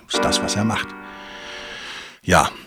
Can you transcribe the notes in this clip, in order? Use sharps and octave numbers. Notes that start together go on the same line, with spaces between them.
G3 A#3 B3 D4 F#4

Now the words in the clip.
Das ist das, was er macht. Ja,